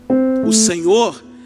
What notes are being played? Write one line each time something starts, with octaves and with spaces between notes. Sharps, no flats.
C4
A3